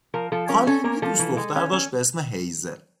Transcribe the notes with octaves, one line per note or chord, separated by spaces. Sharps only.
F3 A#4
F3 A4
C#4 A#4
C#4 A4
A#3 A#4
F3 A4
E3
G#3
C#4
C#4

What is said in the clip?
کالین یه دوست دختر داشت به اسم هیزل.